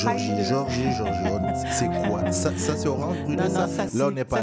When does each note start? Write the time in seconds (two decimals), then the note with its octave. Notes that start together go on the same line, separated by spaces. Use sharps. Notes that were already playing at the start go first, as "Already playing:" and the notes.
Already playing: G3 D4 E5
0.08 F5
0.28 B3 F5
0.47 F5
0.66 E2 E5
0.85 F#5
1.05 E2 F5
1.24 E5
1.43 C3 F5
1.69 F5
1.82 F3
1.94 D#5
2.21 F#2 D#5
2.59 A3
2.98 C#3
3.37 E3